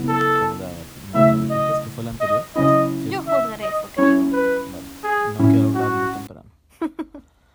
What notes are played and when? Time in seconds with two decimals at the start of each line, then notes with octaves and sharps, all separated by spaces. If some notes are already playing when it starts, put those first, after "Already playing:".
Already playing: C#3 F#3 B3 E4
0.08 A4
1.14 C#3 F#3 A3 E4 E5
1.50 D#5
2.21 D#5
2.56 C#3 F#3 C#4 E4 D#5
3.27 E5
3.62 D#5
3.97 F#3 C#4 E4 C#5
4.33 B4
5.04 G#4
5.39 A2 F#3 C#4 E4
5.74 F#4